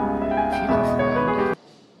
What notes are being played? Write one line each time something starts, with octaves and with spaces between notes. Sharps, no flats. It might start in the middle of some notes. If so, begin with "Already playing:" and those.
Already playing: C#2 C#3 G3 B3 G#5
E5
G5
G#5
G5
E2 B2 G#3 B3 E5
D#5
C#5
B4
G#4
G4